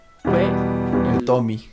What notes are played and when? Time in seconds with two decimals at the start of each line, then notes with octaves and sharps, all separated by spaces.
0.25 E2 B2 G3 B3
0.93 E2 B2 G3 B3